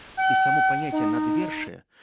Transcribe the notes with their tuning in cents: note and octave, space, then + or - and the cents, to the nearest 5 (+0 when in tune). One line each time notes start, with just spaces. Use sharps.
F#5 +45
D#4 -15